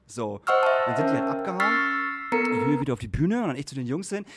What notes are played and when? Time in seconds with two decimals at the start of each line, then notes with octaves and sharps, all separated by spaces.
0.47 C5 D#5 F#5 C#6 E6 F6
0.63 E5 A5
0.98 C#4 A#4
1.60 C#6 E6 F6 A6 B6 C7
2.32 B3 A4 A#4 A#5 C#7